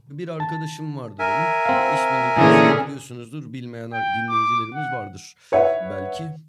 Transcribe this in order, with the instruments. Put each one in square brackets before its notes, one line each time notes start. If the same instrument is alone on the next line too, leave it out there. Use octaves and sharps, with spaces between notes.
[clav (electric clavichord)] A5
[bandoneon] A#4 E5 G#5
[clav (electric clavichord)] C4 F5
[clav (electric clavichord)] A#2 E3 [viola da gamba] D3 C#4 [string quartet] G#4
[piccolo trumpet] G5
D6
F#5
[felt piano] B4 C#5 E5 F#5